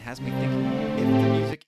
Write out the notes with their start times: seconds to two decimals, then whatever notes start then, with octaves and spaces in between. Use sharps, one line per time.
0.14 C3 G3 C4 A#4
0.53 D3 A3 C4 A4
0.91 A2 A3 C4 G4